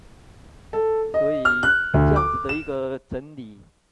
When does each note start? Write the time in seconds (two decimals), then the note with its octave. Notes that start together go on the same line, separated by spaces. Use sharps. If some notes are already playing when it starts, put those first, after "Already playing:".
0.73 A4
1.14 D#5
1.45 F6
1.63 F#6
1.94 D2
2.16 D6
2.49 E7